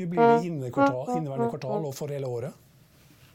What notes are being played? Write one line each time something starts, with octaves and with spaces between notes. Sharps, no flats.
A#3
C#4
B3
A#3
G#3